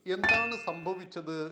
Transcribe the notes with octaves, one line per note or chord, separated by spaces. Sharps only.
A6
D#7
E7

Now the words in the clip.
എന്താണ് സംഭവിച്ചത്